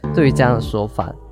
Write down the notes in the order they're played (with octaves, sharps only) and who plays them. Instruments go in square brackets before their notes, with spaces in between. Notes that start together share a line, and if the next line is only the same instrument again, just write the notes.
[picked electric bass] D2